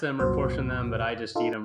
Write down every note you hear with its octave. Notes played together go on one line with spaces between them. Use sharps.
C2 F#2 A#2 F#4 C5
D#4 F4 A4